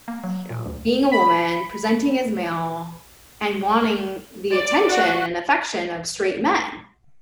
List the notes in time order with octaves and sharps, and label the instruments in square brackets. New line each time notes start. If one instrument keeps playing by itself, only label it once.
[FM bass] A#3
F#3
A#2
D2
[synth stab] B5
[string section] D5
F#4